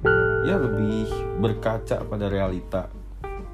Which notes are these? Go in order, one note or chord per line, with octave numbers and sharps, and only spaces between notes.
C2 A2 G4 A4 F6 F#6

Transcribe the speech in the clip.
ya lebih berkaca pada realita